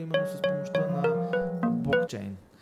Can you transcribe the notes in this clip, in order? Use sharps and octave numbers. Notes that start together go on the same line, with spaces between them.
F#3 G#3 C#5
F#3 G#3 C#5
E3 F#3 C#5
F3
F#3 A#4
F3 G3
F#3 G#3 B4
A#3
F3 G3 B4